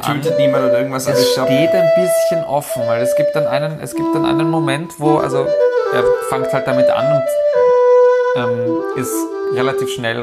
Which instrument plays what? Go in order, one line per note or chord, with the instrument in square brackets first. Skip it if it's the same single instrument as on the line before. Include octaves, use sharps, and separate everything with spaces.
[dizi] B4
D5
B4
D5
D5
B4
E5
E5
D5
E4
E4
G4
B4
D5
B4
B4
A4
G4
B4
A4
E5
D5
E5
D5
D5
B4
E4
G4
A4
E4
G4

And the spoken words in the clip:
tötet an. niemand oder irgendwas, aber Es steht ein bisschen offen, weil es gibt dann einen, es gibt dann einen Moment, wo, also er fängt halt damit an und ähm, ist relativ schnell,